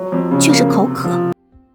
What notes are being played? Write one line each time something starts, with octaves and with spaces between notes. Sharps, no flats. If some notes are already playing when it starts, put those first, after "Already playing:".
Already playing: F#3
F2
C#3
A#3
C4
C3
F3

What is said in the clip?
却是口渴，